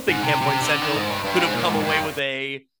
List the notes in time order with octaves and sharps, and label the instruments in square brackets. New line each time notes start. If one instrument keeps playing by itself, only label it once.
[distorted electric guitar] G#2
C3
C3
D3
D#3
G#2
G2
G2
G#2
A#2
G#2
G#2
G2